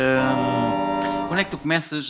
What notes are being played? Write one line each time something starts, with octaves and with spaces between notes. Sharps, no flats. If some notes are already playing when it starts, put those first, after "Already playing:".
E2 G2 G3 A#5 D6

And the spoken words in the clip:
hum, Quando é que tu começas?